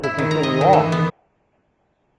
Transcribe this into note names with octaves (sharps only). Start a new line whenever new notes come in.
E4
D#3
A#5
D#5
D#3
E3
B3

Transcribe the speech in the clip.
to continue on.